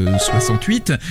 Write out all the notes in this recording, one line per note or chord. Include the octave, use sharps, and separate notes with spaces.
D#5
F5
G#4
F#4